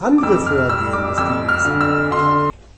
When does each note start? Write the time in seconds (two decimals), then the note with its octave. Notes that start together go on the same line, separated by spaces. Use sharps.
0.18 D6
0.23 F2 E6
0.46 F6
0.69 G3 E6
0.93 D6
1.18 F2 E6
1.49 F6
1.65 D3
1.81 E6
2.11 D3 C6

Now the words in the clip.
andere Vorgehen, das die USA machen.